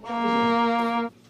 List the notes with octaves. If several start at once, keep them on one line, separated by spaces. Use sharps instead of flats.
A#3